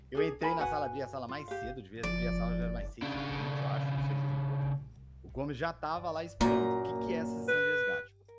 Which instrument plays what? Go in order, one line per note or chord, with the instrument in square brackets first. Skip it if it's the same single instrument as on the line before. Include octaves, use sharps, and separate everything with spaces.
[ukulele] D4 G#4
D#4 A#4 G#5 B5
F#4 B4 F#5 G#5
F4
G4 F5
[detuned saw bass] F#1 [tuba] F3 [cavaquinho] D5
[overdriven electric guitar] C#3 D4
[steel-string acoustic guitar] F#2 A#2 A#5 [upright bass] A#3
[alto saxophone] B4